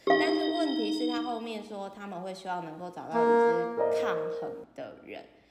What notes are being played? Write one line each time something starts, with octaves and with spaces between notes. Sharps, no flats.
D#4 G4 F5
A#3
A#4 C5 D5 D#5 A#5